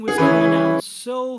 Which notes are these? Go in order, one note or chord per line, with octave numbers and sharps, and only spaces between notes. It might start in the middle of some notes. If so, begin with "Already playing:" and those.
G#4
C#3 E3 C#4 E4 B4